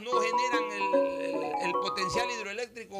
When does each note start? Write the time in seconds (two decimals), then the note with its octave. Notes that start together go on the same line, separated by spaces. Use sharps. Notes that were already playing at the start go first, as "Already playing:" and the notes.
0.12 F#4 B4 C#6
0.33 B5
0.53 D#4 B4 C#6
0.81 B5
0.93 C#4 F#4 C#5
1.33 D#4 F#4 B4 D#5
1.43 F#5
1.54 G#5
1.64 B5
1.73 F#4 B4 C#6
1.88 D#6
2.01 C#6
2.14 F#4 C#5 B5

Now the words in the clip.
no generan el, el- el potencial hidroeléctrico